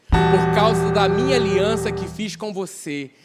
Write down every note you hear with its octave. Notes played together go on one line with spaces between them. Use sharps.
D#1 E3 F#4 G4 A5